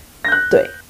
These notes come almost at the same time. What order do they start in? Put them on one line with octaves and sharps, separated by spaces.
A#6 G6 F#6